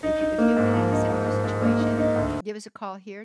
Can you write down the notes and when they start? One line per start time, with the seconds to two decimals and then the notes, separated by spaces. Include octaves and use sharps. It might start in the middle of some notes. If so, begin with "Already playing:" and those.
0.03 D#4
0.21 D#4
0.38 A#3
0.56 G#2
0.74 F3
0.92 D#4
1.09 G#2
1.27 G#2
1.44 G#2
1.62 A#3
1.79 D#4
1.98 D#4
2.16 D2